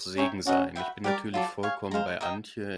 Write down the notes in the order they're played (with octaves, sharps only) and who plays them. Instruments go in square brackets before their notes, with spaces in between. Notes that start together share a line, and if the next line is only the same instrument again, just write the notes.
[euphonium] C#4 [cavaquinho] A#4 C#5 E5 G5
[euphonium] C#4 [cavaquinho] F#4 A#4 D#5 F#5
[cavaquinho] F#4 B4 E5 G5
[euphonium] G3 [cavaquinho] G4 A#4 D5
[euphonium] F#3 [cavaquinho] F4 A4 D5
[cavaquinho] C#5 F5 G#5
[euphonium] G#3 [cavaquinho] C5 F5 A#5
[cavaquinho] A#4 D#5 G5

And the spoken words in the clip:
Segen sein. Ich bin natürlich vollkommen bei Antje